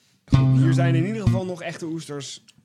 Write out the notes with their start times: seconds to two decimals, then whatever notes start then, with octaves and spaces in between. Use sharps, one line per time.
0.32 C3 C4
1.26 A#2